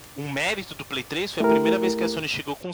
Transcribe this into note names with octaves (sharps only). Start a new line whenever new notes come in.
A3 E4 G4 A#4